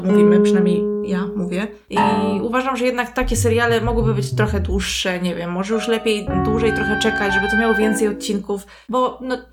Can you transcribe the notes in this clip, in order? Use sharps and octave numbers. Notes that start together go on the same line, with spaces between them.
G#3
G2 A5 A#5
E1
G2
A#2
G#1
C3
B2
E2
B1
D#5 F#5 D#6
B1 E2 D3 C#4 F#4
G5
B1 A5
C#4 E4 B4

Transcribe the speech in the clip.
mówimy, przynajmniej ja mówię. I uważam, że jednak takie seriale mogłyby być trochę dłuższe, nie wiem, może już lepiej dłużej trochę czekać, żeby to miało więcej odcinków, bo no,